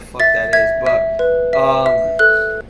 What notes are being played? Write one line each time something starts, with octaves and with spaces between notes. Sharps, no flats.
E5 A6
E5 G#6
E5
B4
E5
E5
A4 F#6